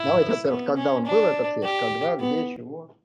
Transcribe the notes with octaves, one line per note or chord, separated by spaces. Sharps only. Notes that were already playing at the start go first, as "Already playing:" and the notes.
Already playing: E4
B3
C#4
D4
G4
B3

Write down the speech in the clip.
Давайте, во-первых, когда он был, этот съезд, когда, где, чего?